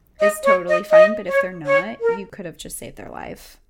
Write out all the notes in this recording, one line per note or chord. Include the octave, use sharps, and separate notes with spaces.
D#5
C#5
D#5
D#5
C#5
C#5
A#4